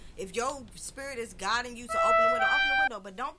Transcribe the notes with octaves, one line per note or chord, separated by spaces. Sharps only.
E5
G5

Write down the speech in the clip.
If your spirit is guiding you to open the window, open the window, but don't